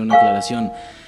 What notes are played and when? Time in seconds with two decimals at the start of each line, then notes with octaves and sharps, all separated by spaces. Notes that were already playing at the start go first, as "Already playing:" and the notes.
0.11 A#4 F5 G#5 C#6